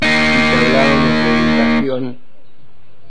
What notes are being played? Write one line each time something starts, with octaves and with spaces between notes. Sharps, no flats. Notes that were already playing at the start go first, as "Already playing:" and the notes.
A#3 D#4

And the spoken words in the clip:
y que hablábamos de educación